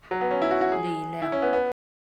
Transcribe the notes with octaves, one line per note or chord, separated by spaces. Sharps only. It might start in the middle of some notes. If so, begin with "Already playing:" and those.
F#3
B3
C#4
E4
F#4
F#4
G#4
E4
C#4
B3
B3